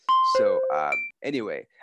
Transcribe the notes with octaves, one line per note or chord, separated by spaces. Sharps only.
C6
C5
D7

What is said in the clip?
So um, anyway,